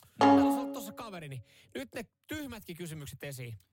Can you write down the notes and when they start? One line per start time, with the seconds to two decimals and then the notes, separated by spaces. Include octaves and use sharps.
0.21 C#3 C#4